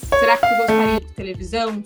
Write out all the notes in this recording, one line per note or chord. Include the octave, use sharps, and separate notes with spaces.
C#5
F5
A3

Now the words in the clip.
será que tu gostaria de televisão?